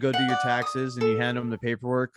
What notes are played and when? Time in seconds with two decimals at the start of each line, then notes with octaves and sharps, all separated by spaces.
0.13 F#5
0.28 D5 F#5
0.62 D#6
1.01 A4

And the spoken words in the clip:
Go do your taxes, and you hand them the paperwork.